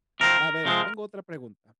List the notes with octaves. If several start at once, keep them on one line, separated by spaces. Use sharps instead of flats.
C3 F3 C4 A#4
C3 F3 G#3 C4